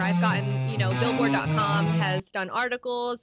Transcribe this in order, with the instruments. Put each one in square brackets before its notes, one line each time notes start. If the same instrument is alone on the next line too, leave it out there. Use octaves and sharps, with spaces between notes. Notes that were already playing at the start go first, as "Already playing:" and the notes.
Already playing: [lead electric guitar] F3
C#3
C3
A#2
B2
C3
C#3
D#3
D3
E3
E3
D3